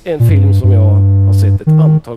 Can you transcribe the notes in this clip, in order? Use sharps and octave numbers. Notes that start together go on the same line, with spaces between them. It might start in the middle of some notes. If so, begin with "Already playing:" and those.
A#2
G2
G2
D#3